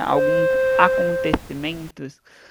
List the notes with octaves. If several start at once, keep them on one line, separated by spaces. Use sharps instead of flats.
C5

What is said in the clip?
Alguns acontecimentos